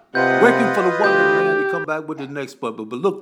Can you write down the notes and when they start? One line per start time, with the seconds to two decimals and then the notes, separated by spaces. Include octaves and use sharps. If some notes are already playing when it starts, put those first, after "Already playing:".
0.15 C3 F4 B4 D#5 F#5 G6
1.04 D2 G4 G6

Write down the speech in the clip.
working for the Wonder Man to come back with the next but but, but look